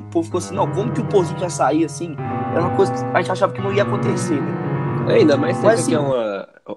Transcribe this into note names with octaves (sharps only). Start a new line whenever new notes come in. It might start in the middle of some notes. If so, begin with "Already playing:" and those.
Already playing: G#2
G2
G2
C#3
D#3
E3
D#3
C#3
C3
A#2
B2
A#2
B2
C3
B2
B2
A#2
A#2
C#3
F#3
F3
E3
D#3
D3
C#3
B2
A#2
A#2
B2
C3
C#3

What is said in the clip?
o povo ficou assim, não, como que o Porzins vai sair, assim? Era uma coisa que a gente achava que não ia acontecer, né? É, ainda mais Mas, assim, aquela